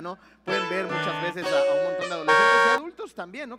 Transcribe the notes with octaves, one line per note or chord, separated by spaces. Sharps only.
E4 A4 B4
D#3 D4
D#4 F#4 C#5
D5 D#5
A#4 C#5 G5